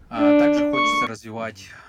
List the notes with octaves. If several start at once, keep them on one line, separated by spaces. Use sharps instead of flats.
D4
C#6